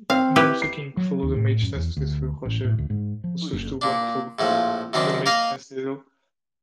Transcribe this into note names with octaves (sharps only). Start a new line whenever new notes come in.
C4 F5
E4 G4 B4
C7
F#3
D#2
A2
F#2
E2
D2
A1
A2
D2
G#2
F3
F#1
A#2 D4
A#1 A2 F3
F#2 D#3 C4 D4
A#3 A#4 D#5 F5